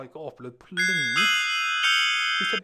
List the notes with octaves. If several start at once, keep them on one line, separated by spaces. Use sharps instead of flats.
F#6 G#6 C7
D#6 E6 G6 C7 D#7 F#7
E6 F6 G6 C#7 F7 G7